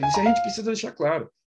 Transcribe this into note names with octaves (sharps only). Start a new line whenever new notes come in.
G#5
A#5
F5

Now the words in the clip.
Isso a gente precisa deixar claro.